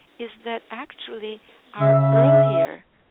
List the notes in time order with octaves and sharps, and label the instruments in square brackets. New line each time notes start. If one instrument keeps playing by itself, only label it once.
[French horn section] C#3 [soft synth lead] E5